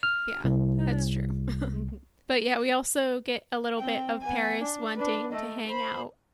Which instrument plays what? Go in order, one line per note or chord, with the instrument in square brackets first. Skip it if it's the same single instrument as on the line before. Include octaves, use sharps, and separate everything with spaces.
[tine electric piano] F6
C2
[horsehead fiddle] C4 G5
B3 G#5
D4
D4 B4
A3 D#5
C5 B5